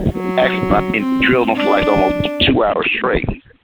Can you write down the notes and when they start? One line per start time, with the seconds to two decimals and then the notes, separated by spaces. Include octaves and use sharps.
0.13 F#3
0.99 C4
1.55 D4